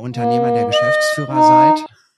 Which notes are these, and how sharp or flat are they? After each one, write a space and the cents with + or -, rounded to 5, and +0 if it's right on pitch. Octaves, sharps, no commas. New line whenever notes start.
A#3 +35
D#5 -30
D#4 -10